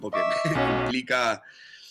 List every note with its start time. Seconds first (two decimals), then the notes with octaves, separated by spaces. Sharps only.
0.13 D#5 E5 C#6 D6
0.55 B1 F#3 C#4 F#4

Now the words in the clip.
porque implica